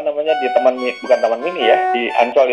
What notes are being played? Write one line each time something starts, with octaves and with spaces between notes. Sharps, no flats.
F#5
C#6
G6
F4
F#4
A5